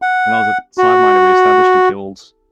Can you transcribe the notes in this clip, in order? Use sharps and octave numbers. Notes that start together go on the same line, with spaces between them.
F#5
F#4